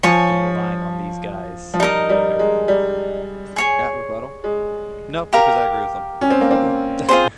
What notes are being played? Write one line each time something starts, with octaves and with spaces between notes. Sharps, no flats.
F3 C#5 G#5 C#6
F3
G3 D#4 A#4 D#5
G3
G#3
G3
G#4 C#5 G#5
G#3
G4 A#4 F5 A#5
C#4
C4
A#3
C4
C4 F4 G#4 C5